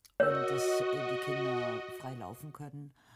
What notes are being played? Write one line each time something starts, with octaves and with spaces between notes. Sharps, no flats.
F#4 A#4 C#5 D#5